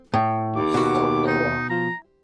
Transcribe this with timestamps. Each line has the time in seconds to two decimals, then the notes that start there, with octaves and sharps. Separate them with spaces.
0.14 A2
0.56 D#2 D6
0.74 B2 F#4
1.27 D#4
1.70 F3 A#5